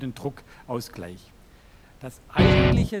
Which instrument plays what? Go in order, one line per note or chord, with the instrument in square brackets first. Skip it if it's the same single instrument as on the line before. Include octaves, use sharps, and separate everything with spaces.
[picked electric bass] F#1 B1 [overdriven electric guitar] F#3 D4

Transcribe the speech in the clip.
den Druckausgleich. Das eigentliche